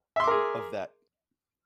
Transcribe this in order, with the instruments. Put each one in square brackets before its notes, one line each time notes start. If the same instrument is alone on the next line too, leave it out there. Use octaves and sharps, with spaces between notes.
[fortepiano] E5
C6
D6
A#4
G#4